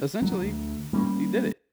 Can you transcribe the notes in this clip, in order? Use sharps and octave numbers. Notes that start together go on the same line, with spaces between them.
F#3
D2
G3 A#3 C#4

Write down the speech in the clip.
Essentially, he did it,